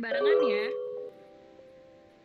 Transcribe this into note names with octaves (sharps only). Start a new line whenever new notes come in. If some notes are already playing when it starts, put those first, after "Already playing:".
C#5
G#4
B4
C#6